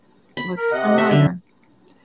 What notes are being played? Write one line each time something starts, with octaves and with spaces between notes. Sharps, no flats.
B5
A#4
C3 D#5 F#5
E5
D3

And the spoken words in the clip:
looks familiar.